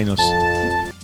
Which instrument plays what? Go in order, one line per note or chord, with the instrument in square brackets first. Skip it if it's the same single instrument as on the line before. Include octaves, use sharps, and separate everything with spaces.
[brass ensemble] F2 [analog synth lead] A5